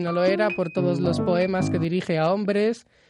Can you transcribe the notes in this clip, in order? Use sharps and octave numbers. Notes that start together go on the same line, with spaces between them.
D6
F4
D#7
C#3
G1
A3
D7
G#1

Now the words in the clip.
no lo era, por todos los poemas que dirige a hombres,